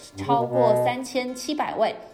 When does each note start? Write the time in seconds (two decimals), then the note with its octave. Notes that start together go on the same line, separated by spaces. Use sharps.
0.16 G2
0.26 C#3
0.36 B2
0.46 B2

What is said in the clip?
超过三千七百位，